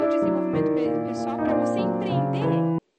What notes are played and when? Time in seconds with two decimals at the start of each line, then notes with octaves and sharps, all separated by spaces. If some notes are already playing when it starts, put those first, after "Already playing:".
Already playing: D4 E4
0.22 F#3
0.53 D#3
0.85 A#2
1.16 A#2
1.38 D#4
1.47 A#2 C4 D4
1.78 F#3
2.09 C#3
2.41 E3